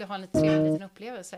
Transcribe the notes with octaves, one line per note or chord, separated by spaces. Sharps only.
D#3 D#4